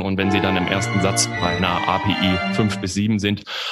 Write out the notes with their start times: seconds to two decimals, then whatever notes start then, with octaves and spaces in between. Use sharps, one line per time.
0.19 E4 F4 G#4 A4 F#5
0.66 A#2 D4 F5 C#6 F#6 C7
1.33 G#1 G2 A4 D#6 B6
1.64 D4 D#4 G5 G#5 A#5 B5
2.09 D5 D#5 F5 G5 F6 C7
2.43 A2 G3